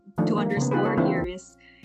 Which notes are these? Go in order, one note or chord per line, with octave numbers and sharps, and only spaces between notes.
D#3 F3 A3 D4
A#3
C#3 B3
D#4 F4 G4 G#4 B4
A#3 A4 C#5
E3 A#3 C4 D4 E4 F4